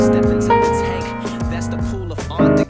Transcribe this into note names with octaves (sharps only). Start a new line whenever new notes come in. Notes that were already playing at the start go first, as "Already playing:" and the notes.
Already playing: A#2 G#3 C4 G#4
A#4
C3 D#3 G#3 D4